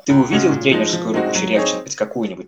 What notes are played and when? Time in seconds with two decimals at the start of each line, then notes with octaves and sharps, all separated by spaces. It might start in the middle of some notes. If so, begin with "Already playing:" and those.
0.10 C#2
0.31 C#3 G#3 C#4 F#4
0.51 A#2
0.72 F3 G#3 D#4
0.93 F3
1.14 G#3 C4 D#4 F#4
1.35 F#3
1.55 C4 D#4 G#4 C#5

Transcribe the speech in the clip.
Ты увидел тренерскую руку Черевченко какую-нибудь?